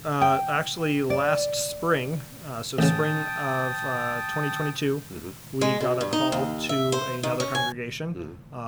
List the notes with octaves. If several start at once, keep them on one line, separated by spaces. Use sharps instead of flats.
G5
D5
A1 C#3 G5 A5 D#6
G#3
B2
G2
D#4
D#2
E5
C5
D#3
C#4
G#5